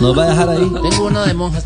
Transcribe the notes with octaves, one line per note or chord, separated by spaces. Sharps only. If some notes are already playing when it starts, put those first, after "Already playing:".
Already playing: F#4
F4
E4
D#4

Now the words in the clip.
¿Nos va a dejar ahí? Tengo uno de monjas.